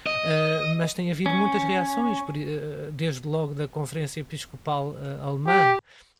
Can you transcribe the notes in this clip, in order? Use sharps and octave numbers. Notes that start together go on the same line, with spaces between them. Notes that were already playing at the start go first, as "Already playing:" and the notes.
D#5
C#4
G4